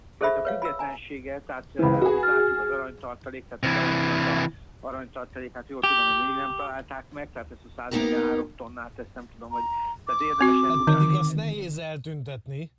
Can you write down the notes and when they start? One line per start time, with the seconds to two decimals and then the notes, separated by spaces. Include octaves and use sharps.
0.21 G#4 A4 C5 E5 B5
0.45 B4 C#5 F5
0.62 B5 E6
0.79 G#5 A#5
1.79 C#2 E3 B4 B5
2.02 F#4 G#4
2.23 F6 A6
3.63 C3 E3
5.84 G4
7.91 A#3 B3 D#4 F#4 G4 A#4
9.51 A#5
10.07 D6
10.41 C4 F#4
10.87 D3 D#3